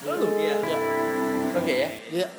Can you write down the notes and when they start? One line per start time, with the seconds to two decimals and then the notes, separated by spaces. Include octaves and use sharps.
0.14 G#3 A4
0.63 G2 C3 C4 D4 E4 A4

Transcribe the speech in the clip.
lu Iya. Ya. oke ya Iya,